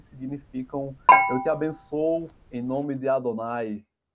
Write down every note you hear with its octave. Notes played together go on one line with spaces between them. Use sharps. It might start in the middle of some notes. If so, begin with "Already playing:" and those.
G5 B5